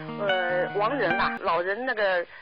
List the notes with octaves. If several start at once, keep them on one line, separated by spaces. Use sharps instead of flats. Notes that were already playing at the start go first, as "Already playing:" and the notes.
Already playing: D#3
A#3
A#3 F#5
D#3
D#3
C#4
A#3 G5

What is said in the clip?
呃亡人呐、老人那个